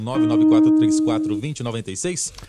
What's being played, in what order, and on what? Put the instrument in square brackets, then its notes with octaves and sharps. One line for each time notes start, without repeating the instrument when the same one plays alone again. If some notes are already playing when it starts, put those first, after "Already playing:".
[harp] D#4